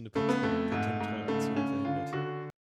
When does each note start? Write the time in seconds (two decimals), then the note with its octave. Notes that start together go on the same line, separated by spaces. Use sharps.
0.15 C#3 A3
0.29 B3
0.43 F2 A3
0.72 G#2
1.00 G#2
1.28 C#3 A3
1.56 C#3 C#4
1.85 D3 F4
2.13 D3 F#4